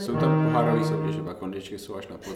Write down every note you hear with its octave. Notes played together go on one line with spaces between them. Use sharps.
D#3